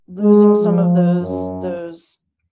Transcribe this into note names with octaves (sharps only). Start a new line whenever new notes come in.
G#3
F3
F#2